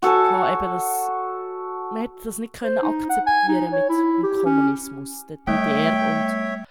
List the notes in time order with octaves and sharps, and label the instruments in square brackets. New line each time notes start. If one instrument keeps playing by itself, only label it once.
[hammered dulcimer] F#4 A4 C#5 G#5
[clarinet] C5
D#4
F#5
G#5
D#4
C#5
E4
G4
C#4
[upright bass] G3 B3 [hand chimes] A3 [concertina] C#5 E5 [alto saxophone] G5